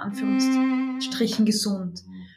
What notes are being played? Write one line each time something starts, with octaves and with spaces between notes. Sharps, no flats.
C4